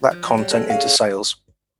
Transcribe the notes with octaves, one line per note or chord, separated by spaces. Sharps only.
F3
F#3
G3
G#3 A4
C#4 F5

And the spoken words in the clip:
that content into sales.